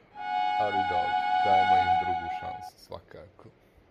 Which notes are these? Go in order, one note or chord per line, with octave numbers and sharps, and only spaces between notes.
F#5 G#5